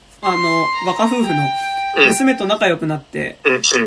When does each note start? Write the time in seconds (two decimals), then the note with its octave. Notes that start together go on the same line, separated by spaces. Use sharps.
0.24 C6
0.74 A#5
1.26 G5